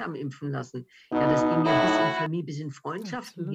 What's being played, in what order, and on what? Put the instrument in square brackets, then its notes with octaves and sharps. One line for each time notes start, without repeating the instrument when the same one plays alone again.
[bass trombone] B2 [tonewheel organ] D#4
[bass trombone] A2 [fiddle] E4 F#4